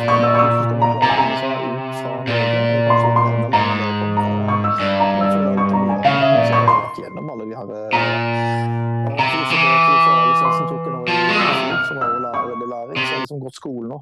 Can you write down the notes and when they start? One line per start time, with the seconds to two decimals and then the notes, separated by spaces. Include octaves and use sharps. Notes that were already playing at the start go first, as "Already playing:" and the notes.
Already playing: A#2
0.08 C#6
0.23 E6
0.35 C#6
0.39 E6
0.82 A#5
1.02 C3 A#5
1.10 G#5
1.18 A#5
2.27 A#2
2.90 C6
3.03 A#5
3.16 C6
3.53 G#2 A#5
4.17 A#5
4.48 C#6
4.64 E6
4.80 G2
5.00 A#5
5.21 E6
5.57 C#6
5.73 A#5
5.89 G#5
6.05 C#3 F5
6.21 E5
6.36 A#2
6.52 C#6
6.68 C6
7.93 A#2 A#5
9.18 C3 A#5
9.50 E3
10.45 C6
11.08 F3
11.29 G#3
11.39 E6
11.49 C3
11.70 F6
12.01 E6
12.34 C#6
12.96 C3